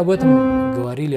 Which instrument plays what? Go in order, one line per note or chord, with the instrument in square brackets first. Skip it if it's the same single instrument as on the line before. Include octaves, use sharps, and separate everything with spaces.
[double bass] C4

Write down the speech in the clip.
об этом, говорили